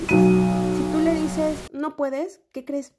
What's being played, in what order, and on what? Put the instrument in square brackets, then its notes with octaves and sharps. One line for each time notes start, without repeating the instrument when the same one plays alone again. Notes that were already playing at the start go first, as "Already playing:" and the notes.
[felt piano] B1 F#3 D#7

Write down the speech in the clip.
dices. Si tú le dices, no puedes, ¿qué crees?